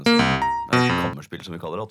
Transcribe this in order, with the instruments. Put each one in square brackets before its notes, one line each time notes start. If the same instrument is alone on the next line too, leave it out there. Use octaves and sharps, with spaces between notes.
[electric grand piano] A#3
C2
A#5
B2
F2